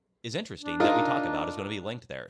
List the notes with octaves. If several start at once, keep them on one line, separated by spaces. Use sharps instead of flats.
D4
D#4 F4 A#4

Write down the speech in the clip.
is interesting that we talk about is going to be linked there.